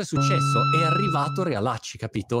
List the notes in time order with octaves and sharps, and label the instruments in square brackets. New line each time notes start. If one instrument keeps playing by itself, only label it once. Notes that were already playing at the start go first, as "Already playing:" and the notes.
[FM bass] C#3 [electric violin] E6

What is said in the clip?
è successo? È arrivato Realacci, capito?